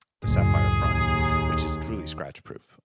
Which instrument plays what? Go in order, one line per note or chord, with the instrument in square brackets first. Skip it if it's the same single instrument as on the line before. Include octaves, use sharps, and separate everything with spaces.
[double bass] F#1 [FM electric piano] C#2 A2 [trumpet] G#4
[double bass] D#2